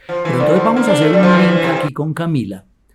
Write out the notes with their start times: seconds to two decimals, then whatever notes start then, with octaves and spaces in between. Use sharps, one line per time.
0.09 F3
0.25 E3
0.40 D3
0.56 F3
0.76 A#3
0.87 D4
1.02 A3
1.13 G3
1.23 F3
1.33 E3
1.49 E3
1.64 C3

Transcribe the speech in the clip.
Pero entonces vamos a hacer un link aquí con Camila,